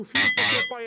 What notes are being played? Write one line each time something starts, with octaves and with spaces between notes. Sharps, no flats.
G2
G#2
A2